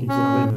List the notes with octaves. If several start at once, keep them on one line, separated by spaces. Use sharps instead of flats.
C#4